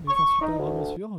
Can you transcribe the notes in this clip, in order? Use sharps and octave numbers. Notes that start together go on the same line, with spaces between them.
C#6
D#4
D2